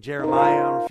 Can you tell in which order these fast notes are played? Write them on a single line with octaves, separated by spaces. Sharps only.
D#4 A#4 C5 F4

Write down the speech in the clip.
Jeremiah. I don't know if